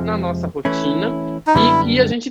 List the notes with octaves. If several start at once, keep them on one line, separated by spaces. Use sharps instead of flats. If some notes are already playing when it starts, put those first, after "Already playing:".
Already playing: F2 C3 F3 G#3
E3 A3 C#4 E4
D#4
F#2 D3 G3 B3 E4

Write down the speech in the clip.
na nossa rotina e que a gente